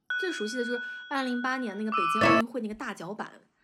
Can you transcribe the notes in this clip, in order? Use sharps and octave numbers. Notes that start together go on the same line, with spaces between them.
F#6
D6 E6 D#7
C#4 E4 C#5 A6 E7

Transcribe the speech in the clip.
最熟悉的就是二零零八年那个北京奥运会那个大脚板，